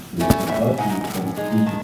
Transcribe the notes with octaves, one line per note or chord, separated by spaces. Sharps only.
A3 C#4 E4
A2 E5
G#3 D#4 F#5
A2
G#3 D#4
D#3 A5